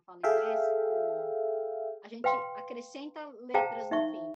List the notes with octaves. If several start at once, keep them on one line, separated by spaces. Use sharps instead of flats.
G#4 A4 E5 F5 G5
B4 F5 G5 C6
G#4 C5 F5 G5 A5 A#5
D#4 E5 C#6